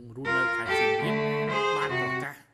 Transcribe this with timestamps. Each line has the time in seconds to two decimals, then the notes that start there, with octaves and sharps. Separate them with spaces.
0.24 F4 A#4
0.65 G4 A4
1.02 D3 A3
1.50 G#4 C5
1.89 C3 F#4